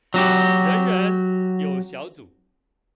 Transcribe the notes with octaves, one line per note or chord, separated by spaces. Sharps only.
F#3 F#4 G4